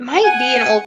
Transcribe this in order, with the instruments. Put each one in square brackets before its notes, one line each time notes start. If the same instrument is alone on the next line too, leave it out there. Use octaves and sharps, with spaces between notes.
[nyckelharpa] F#5 [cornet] G#5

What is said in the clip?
might be an old